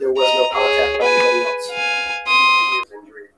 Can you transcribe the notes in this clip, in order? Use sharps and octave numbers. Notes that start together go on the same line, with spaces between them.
D#5 A#5
G#4 C#5
B4 G#5
F5 G#5
C6 D#6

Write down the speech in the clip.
There was no contact by anybody else. The juniors injury.